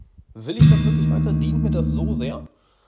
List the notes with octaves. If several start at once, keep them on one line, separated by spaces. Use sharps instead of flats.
D2 D#3 A#3